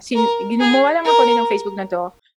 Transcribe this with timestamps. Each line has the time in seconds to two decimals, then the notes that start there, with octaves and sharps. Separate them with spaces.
0.16 A#4
0.60 G#4
1.05 A#4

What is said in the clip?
Sin ginumawa lang ako nitong Facebook na to